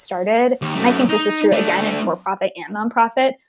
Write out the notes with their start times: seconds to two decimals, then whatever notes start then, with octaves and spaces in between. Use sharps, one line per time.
0.62 D#2
0.75 F#2 A3
1.09 D#4
1.52 A3 D4